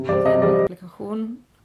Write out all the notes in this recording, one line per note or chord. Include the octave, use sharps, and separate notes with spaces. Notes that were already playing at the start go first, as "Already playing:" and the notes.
Already playing: C3
G3 C4 D5
C3 D#5
G3 C4 D5